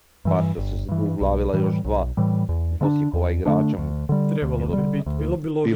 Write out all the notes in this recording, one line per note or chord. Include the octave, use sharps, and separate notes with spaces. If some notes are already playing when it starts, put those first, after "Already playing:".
G2 E3
G1
G2 E3
B1
A2 E3 G3
B1
A2 E3 G3
E2
D3 A3 D4
E2
D3 A3 D4
D2
D3 G3
D2
G3
D3
D2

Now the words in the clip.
bar da su se tu uglavila još dva Osijekova igrača, Trebalo bilo bi bi- biti, bilo bi logično.